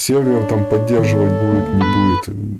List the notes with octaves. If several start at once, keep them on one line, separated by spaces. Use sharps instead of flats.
D4 C#5
D#3 B3 A4
D2 A3 A#3
D#1 G2 B3 D4 B4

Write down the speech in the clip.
сервер там поддерживать будет, не будет,